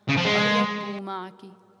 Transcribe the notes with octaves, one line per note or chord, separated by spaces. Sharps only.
C#3
F3
G#3